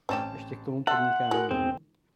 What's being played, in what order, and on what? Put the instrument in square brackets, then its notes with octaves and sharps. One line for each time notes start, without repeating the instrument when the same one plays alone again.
[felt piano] A1 A5 E7 [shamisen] C4 C#4 G4
[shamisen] A4 [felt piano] E5 C6 [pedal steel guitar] F#5
[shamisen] G#3 [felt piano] E4 F#4 A#4
[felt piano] E1 G#4 [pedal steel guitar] C4